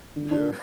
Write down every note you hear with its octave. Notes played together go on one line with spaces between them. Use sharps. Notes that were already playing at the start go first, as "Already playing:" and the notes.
D3
D3 D4